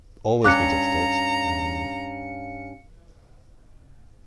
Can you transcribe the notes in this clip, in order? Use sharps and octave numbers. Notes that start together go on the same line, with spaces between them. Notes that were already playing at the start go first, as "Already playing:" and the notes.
G2 C#4 F5 A#5 D6 F#6 C#7